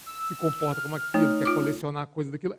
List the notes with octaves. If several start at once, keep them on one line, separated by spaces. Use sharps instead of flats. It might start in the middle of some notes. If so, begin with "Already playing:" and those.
E6
F6
A3 D#4 C#5 D#6
F4 D6